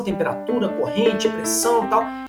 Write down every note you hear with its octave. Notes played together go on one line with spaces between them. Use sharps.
G3
D4
A3
D4
D4
A3
A3
E4
G4
C4
C4